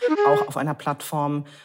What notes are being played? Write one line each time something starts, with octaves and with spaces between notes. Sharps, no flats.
B4
D#4
G#4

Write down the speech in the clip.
auch auf einer Plattform